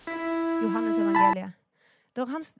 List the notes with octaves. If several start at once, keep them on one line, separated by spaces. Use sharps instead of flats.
E4
A5 B5